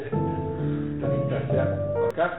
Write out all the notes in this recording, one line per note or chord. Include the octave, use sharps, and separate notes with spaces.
G1 F2 E3 A4
D2 D3
E1 E2 C#3 E3 C#5
G1 G2 E3 D5
D5
A#4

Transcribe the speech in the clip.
Tá, tá certo? Ok?